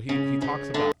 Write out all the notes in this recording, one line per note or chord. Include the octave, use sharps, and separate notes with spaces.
C#3 C#4
C#3 C#4
D3 D4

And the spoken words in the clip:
he he talks about